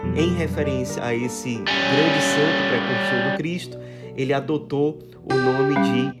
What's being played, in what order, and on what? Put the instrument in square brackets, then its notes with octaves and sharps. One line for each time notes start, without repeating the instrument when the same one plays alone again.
[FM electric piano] F2 B2 E3 F#3 G3
[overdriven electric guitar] G3 C#4
[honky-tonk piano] G4
[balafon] G3 C#4